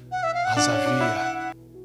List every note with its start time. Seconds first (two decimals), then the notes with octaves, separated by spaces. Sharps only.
0.12 F#5
0.23 E5
0.34 F5
0.45 F#5
0.57 D4 F#5
0.72 C#4
0.86 D4
1.01 E4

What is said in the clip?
mas havia